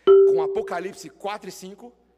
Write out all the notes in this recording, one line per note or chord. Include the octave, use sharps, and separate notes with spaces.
G4 E6